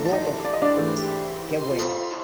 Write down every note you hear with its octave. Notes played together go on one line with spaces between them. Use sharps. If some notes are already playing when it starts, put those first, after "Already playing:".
Already playing: G#2 E3 A3
D#4 D#5
D5
D#5
D4 D5
G#2 E3 A3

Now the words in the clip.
votos, qué bueno